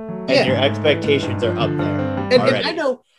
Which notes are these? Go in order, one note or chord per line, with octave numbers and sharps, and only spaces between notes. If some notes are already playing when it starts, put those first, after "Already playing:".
Already playing: A3
F#3
C#3
G#2
A3
E3
G#2
G2
F3
D3
G2
C4
G3
B2